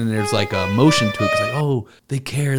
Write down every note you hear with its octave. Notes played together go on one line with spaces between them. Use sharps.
G#4
B4
D5
D#5